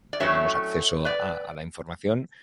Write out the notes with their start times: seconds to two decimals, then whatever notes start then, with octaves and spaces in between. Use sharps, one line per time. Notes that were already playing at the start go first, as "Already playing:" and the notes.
0.13 D5
0.20 A2 F#3 A3 C#4 C#5 E5
1.05 B4 D5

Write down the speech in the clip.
tengamos acceso a, la información